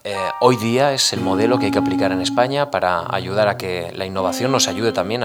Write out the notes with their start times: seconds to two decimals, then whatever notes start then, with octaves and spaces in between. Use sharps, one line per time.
0.13 G5 A#5 D6
1.16 A#2 C#4
2.97 B2
4.15 C4